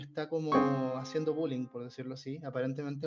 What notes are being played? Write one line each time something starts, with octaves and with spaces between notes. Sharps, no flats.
C4 G#4 C#6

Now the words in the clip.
está como haciendo bullying, por decirlo así, aparentemente